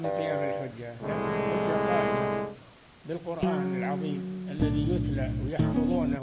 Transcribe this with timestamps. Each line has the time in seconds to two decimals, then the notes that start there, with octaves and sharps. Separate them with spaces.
0.04 G2
1.02 C2 A2 D3 G#3
3.43 F#3
4.59 B1 A2 D4
5.59 D1 A2 D#3
5.74 E1 B3 C#4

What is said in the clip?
من قيام الحجة لكن الحجة قائمة. بالقرآن العظيم الذي يتلى ويحفظونه